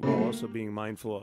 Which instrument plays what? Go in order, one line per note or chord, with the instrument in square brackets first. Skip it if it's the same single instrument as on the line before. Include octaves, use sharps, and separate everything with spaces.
[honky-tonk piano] C#3
A3
F#3
A3
A#3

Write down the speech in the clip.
while also being mindful